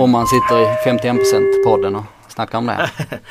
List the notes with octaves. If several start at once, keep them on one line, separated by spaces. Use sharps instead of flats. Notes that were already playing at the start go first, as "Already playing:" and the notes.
C6
D#5
G4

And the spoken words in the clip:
Om man sitter i 51% podden och snackar om det.